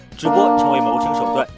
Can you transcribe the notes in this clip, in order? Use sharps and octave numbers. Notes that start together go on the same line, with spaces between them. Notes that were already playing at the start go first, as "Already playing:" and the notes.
A#3 D4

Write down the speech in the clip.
直播成为谋生手段。